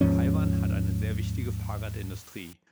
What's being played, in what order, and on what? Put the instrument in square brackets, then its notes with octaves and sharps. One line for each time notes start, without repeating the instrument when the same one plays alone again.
[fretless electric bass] D#2 G#2 F3 C#4